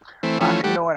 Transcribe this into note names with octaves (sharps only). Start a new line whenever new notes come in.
E3 A3 C4
E3 F3 A3 C#4
G3 A3 G4 F#5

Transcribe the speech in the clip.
Uh, you know what?